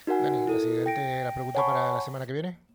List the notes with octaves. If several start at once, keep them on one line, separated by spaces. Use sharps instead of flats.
D#4 F#4 A#4 F#5 G#5
E4 A4 A#4
G5 A#6 D7
C#5 F#5 G#5 A5 B5 C#6